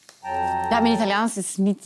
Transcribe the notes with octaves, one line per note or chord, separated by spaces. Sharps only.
F2 F#3 G5 A5 A#5